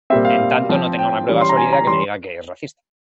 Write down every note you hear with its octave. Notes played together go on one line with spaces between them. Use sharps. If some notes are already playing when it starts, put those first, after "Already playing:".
A#2 G3 C4 E5
F5
F3 C4
G5
E3 G3 C#4
C6
A#5
G#5
A#5
E3 G3 C#4 C6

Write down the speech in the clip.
En tanto no tenga una prueba sólida que me diga que es racista.